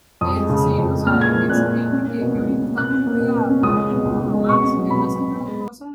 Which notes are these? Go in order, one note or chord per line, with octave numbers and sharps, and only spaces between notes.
F2 D#6
G#3
C#3
F2
F2
G#3
A#2 F6
G#3 G#6
F3
A#2 F#6
A#2
G#3
C#4
A#3
B2
C#2
C#4
A#3
B2 F#6
C#4
A#3
B2
B2
C#4
C#2 D#6
G#3
B2
C#2
C#2
G#3
B2 C#6
C#4
F#3
B2 B5
B2
C#4
B3
G#3